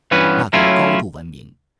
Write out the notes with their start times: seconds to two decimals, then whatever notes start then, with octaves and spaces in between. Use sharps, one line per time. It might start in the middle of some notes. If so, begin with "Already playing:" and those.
0.11 G2 E3 B3 C#4 B4
0.53 F#3 A3 C#4 E4 F4